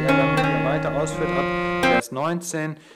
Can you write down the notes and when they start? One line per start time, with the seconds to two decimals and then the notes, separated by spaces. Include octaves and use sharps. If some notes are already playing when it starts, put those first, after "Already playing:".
Already playing: D#3
0.08 C#4
0.37 C4
0.43 C#4
1.14 F3
1.83 C4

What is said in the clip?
er dann hier weiter ausführt ab Vers 19,